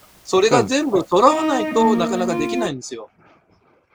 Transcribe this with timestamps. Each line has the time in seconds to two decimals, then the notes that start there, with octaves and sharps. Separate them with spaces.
1.29 D#4
1.75 A#3
2.28 F4